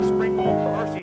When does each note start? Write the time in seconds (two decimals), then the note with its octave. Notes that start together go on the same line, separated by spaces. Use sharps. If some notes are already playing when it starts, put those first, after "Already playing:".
Already playing: C#2 B2 F#3 F#5
0.38 F#5
0.45 G#2 D#3 G#3 F5
0.66 C#5